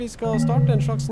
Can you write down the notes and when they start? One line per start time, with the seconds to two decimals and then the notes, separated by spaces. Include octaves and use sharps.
0.25 D#3
0.33 A#3
0.42 D#3
0.51 C#3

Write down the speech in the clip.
vi skal starte en slags